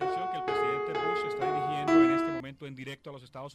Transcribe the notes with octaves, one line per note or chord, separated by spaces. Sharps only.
F#4
G#4
G#4
F#4
E4